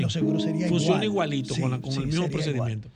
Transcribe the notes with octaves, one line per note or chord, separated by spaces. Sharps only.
G#3 D#4 E4